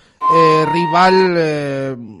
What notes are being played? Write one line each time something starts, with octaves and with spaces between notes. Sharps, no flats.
C6
A#5